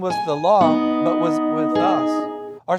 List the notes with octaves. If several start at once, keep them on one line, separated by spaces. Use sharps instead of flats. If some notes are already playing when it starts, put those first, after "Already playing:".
G#5
B3 D#4
G#4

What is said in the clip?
was the law, but was with us. Our